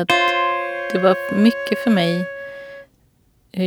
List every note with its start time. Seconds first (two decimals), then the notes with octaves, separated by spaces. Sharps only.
0.10 F4 C5 C#5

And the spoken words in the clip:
att det var mycket för mig hur